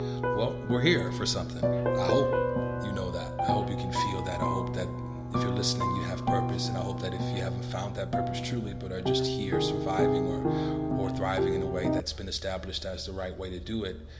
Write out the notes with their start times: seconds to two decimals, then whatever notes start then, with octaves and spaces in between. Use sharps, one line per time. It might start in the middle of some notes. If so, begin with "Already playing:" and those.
Already playing: B2 G#4
0.23 B4
0.70 B2
1.63 B2 D5
1.86 C5
2.09 C5
2.33 B4
2.56 B2
3.39 G5
3.48 B2 G#5
3.95 B5
4.41 B2 C6
5.34 B2 D6
5.80 C6
6.27 B2 G5
7.20 B2
8.13 B2 F5
9.05 C3 G4
9.52 D#3 G#4
9.98 C3 G#4
10.45 D#3
10.91 C3
11.38 F3 G4
11.84 C3 D#4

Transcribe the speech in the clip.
Well, we're here for something. I hope you know that. I hope you can feel that. I hope that if you're listening, you have purpose, and I hope that if you haven't found that purpose truly, but are just here surviving or or thriving in a way that's been established as the right way to do it,